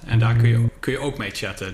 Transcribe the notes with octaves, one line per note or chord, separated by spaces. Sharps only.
A#2
A#2